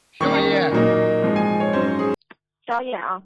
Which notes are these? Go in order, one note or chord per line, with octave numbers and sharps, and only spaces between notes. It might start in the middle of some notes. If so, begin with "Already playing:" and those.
D#3 A#3 C#4 C#6
A#2 F#3 A#3 D#4
G#2 F3 G#3 D#4
G#5
C#5
G#2 F#3 C#4 C5
G#4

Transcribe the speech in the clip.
宵夜开厕所消业啊。